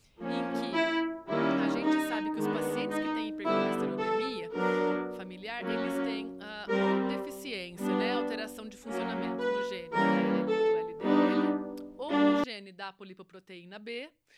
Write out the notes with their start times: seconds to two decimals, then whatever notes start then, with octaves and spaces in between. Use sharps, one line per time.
0.20 F3 A#3 C#4
0.74 E4
1.28 D#3 G3 A#3 C#4 E4
1.82 D#4
2.36 D#3 G#3 B3 D4
2.90 D#4
3.44 D3 G3 B3 E4
3.99 A4
4.52 F#3 B3 D4 A#4
5.60 F#3 A#3 C#4
6.69 G3 C4 A#4
7.77 G3 B3 D4
8.85 F#3 A#3 C#4
9.39 B4
9.94 E3 G3 A#3 C#4 A#4
10.48 A4
11.02 G3 B3 D4 D#4
12.10 G3 A#3 D4